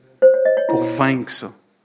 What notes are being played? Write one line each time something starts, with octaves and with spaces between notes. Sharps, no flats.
C5
C#5
D#5
C#5
E4